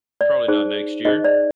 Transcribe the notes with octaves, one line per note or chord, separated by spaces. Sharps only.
D5
D#4 G#4 C5
D#4 G#4 C5 D#5
D5